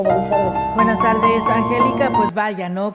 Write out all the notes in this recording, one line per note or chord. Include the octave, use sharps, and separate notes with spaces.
D#5
C2 F5
A5
C2
A5
F#3 C6
C#6
A3
C6
A#2 C#6
A#2 C6
A#5